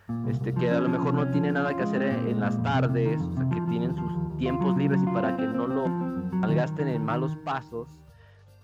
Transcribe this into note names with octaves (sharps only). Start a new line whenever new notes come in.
A#2
C2
C2
F3
C#4
F3
C3
C#4
F3
C#4
F4
G#3
C4
A#2
G#3
A#2
F2
C3
C3
D#3
F2
C3
F3
F3
D#2
F3
D#2
D#2
F4
F#3
C#3
F#3
F4
C4
C4
C4
C4
F3
C4
F#2
F#3
D#3
D#3
D#3
D#3
D#3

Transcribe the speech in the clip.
este, que a lo mejor no tienen nada que hacer en, las tardes, o sea, que tienen sus tiempos libres y para que no lo malgasten en malos pasos,